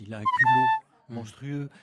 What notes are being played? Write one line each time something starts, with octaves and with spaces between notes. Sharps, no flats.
C6
B5
A#6
A5